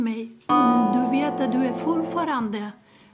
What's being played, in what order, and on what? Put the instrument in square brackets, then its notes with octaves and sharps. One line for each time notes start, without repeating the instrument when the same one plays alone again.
[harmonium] F2 A2 [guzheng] B3 [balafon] D4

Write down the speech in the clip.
mig, "Mm, du vet att du är fortfarande